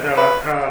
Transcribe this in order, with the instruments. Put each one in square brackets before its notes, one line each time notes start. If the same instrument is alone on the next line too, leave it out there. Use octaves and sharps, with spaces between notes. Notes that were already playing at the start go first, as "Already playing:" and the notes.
[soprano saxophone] B4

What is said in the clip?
tra la, tra